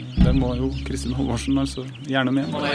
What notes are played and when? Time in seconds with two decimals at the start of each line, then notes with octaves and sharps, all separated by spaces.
0.17 C#2 C#4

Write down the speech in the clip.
det må jo Kristin Halvorsen altså gjerne mene.